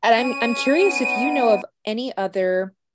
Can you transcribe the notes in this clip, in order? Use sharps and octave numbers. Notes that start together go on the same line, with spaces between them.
C#4 D#7
B3 D#4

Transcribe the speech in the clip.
And I'm I'm curious if you know of any other